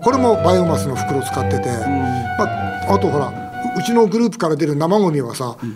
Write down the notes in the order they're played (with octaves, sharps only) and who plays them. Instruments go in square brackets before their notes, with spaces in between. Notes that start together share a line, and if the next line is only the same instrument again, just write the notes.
[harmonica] F5
[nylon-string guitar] G2 [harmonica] G4 E5
[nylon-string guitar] F#2
G2
G2
[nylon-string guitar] G#2 [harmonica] F#5
[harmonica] G5
[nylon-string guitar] G#2
G2
[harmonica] G5
[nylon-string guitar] F#2 [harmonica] F#5
[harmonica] G5
F#5
[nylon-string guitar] A#2
[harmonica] F#5
[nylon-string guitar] A2 [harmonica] F5
[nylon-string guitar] G#2
[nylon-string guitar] G2 [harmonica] G5
[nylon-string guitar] F#2 [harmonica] F#5
[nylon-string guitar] F#2
G2
G#2
A2
A#2
[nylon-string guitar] B2 [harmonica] F#5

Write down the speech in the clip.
これもバイオマスの袋を使ってて、まあ、あとほら、うちのグループから出る生ゴミはさ、